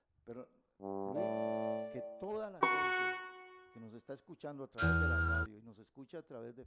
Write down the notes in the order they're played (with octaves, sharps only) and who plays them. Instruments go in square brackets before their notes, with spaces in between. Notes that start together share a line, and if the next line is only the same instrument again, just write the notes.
[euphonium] G2
[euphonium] A2 [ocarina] D5
[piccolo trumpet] F#4 [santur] C#6
[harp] E2 G6 D#7 [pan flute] F6